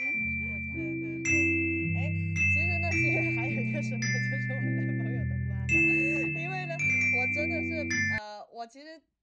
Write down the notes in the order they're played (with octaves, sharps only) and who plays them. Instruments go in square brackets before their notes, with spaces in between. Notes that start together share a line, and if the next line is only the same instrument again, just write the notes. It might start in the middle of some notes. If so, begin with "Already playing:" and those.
Already playing: [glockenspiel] B6 D7
[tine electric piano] E2 C3 F#3 A3
C3 F#3 C4 E4
[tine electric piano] F#2 F#3 C4 E4 [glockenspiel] C7 E7
[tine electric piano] G2 E3 G3
[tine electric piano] F#2 D3 G3 [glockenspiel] C7 E7
[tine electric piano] B2 A3 E4 [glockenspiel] B6 D7
[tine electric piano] B2 F#3 A3
[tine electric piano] B2 G3 B3 [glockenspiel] A6 C7
[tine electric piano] B2 G3 C4 E4
E2 B2 G3
[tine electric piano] D3 A3 E4 [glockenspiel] C7 E7
[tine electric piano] D3 F#3 B3
[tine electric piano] G2 F#3 B3 [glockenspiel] D7
[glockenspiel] C7
B6 D7
[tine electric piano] F#2 F#3 B3 E4
[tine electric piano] G2 D3 A3 [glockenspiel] A6 C7